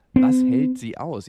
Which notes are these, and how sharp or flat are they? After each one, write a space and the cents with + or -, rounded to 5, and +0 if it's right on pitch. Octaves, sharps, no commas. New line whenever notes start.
C4 -40